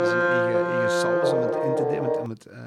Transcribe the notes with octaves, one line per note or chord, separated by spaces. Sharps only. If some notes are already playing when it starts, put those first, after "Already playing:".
Already playing: F3
F3
D3
D#3
F3
D#3
D3
D#3